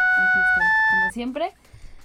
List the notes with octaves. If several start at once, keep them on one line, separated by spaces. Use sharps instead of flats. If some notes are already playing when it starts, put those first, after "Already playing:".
Already playing: F#5
A5